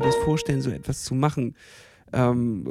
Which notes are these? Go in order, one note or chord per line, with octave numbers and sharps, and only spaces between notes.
A#4 A#5